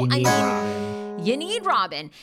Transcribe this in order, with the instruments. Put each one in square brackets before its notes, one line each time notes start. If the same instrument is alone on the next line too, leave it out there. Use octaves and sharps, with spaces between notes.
[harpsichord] G#3 C#5 D#5 F#5 B5 D#6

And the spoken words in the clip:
You i mean robin. you need robin.